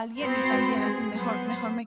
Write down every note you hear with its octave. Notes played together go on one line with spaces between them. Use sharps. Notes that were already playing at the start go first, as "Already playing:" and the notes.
B3 C4 F#4 C5
G#3 G#4
F#3 B3 C5